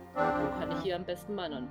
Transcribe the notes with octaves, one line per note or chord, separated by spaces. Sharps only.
E2 C4 D4
C#3 F3
G#2
E3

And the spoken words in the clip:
wo kann ich hier am besten meinen?